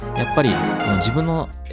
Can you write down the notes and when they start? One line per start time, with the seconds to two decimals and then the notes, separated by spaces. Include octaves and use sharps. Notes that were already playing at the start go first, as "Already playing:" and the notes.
Already playing: A#2 G#3
0.16 G#5
0.47 F2 D#3 G#3 F#5
0.80 F5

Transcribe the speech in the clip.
やっぱりあの自分の